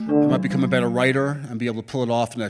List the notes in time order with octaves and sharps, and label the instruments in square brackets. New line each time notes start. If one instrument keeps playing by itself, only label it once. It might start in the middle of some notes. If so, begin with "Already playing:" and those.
Already playing: [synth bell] A3
[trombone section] D3 [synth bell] D4
[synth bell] F#3
F#3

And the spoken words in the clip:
I might become a better writer and be able to pull it off in a